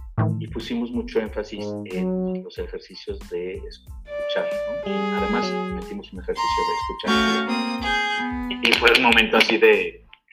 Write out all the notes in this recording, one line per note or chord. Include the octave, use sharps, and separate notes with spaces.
A2 D#3 E3
G#2
F#3
D5
G3 G#4
F#3
A#5 C6
A3 C#4 F#4 F5 C#6 G6
A#3 C4 D#6
G#4 G6
B3